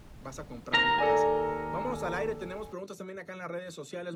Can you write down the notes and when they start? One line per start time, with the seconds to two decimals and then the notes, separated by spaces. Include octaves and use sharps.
0.73 D#2 A#4 A#5
0.98 A4 D5 G#5